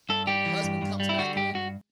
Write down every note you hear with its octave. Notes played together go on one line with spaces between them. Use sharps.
G2 A4
G3 G4
E3
G2
G2
G3
E4
D3 F#4
G2 G4
G2 F#4